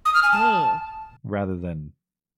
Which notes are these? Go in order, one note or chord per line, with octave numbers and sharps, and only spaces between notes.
D#6
F6
G#5
A5